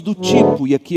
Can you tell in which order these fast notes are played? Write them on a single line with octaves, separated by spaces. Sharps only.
F#3 G#2 D3 A3 B3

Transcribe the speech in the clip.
do tipo, e aqui